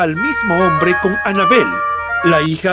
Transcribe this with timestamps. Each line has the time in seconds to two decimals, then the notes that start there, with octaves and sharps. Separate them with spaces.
0.15 A#4
0.33 A#4
0.60 C#5
0.78 D#5
0.90 G#5
1.10 G#5
1.34 D5
1.55 A#4
1.72 D5
1.96 A#4
2.09 F5
2.21 C#5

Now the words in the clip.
al mismo hombre con Annabel, la hija